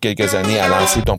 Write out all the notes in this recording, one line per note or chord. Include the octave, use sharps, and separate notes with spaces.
C#4
G#4
C4
F#3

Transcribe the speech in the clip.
quelques années à lancer ton